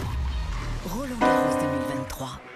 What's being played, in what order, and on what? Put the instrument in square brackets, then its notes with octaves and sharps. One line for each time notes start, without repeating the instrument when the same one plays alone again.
[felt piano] C4 D4 B4 D#5 F#5 B5